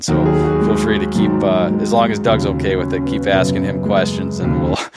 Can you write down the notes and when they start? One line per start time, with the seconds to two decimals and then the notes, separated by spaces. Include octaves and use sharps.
0.08 D#2 D#3 F#3 F#4
0.26 G#4
0.44 F#4
0.61 G#3
1.15 G#2 D#3 F#3
1.70 G#3
2.24 D#2 C#3 F#3
2.78 C#4
3.04 B3
3.32 F#2 C#3 F#3 B3
3.86 G#3
4.40 D#2 C#3 F#3